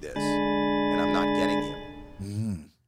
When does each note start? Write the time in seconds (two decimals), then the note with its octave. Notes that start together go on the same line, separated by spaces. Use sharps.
0.16 D3 G#3 D4 G#5 B5 A6